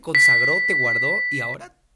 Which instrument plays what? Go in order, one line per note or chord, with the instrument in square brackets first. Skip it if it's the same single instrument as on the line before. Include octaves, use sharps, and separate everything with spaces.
[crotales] B6